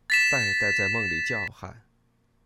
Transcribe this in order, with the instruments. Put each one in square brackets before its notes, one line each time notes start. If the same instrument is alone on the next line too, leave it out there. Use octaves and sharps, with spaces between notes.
[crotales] A6 B6 E7